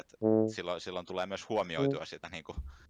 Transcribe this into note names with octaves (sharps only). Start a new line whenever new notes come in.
A2
C#3